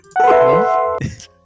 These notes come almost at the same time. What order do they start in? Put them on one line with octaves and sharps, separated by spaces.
F#5 A4 B4 C6 E5